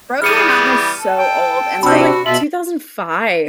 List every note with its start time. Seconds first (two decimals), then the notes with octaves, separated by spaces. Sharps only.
0.22 E3 G3 B3 G#4 F6 C#7 D#7
0.98 A4
1.17 G5
1.83 C3 C4 D4 F#4 B5 E6
2.26 B2 F4 A4 E5 F#7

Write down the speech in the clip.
Brokeback Mountain is so old, and like, like 2005.